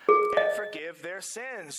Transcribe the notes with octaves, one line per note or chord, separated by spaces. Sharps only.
G#4
D#5